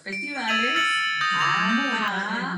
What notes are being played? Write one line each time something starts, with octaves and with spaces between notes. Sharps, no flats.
D7
E6 G#6 A6 D#7 F7 F#7
E6 F6 A6 C#7 F#7
D#6 G6 A#6
D6 E6 G6 A#6 F7
G6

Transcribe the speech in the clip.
festivales. Que es muy, Ajá.